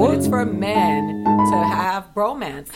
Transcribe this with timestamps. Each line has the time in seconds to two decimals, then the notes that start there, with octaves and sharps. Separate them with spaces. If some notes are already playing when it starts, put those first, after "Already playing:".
Already playing: F#2 C#3
0.24 G#2
0.75 G#2 A5
1.26 G#2 A5
1.39 B5
1.52 A5
1.63 B5